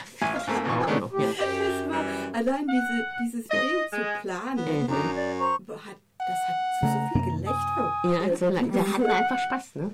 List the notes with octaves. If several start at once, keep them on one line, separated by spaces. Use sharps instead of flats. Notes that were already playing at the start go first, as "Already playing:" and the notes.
A1 G#5
F5
G#2 A3 A#3 C4
C#2 G#2 B2 E3 F4 C#6
D#3 G#3 A3 B3 C#4 D4
A2 G4
F#2 G4
E3 G3
F#5
D#5
G#3
B3
F#2 D4 D#4 A#5
D5
C5 A#5 C#6
F#5
C#3 A3 A#5
F#2 C3 A#3
G#5 D#6
G3
F#5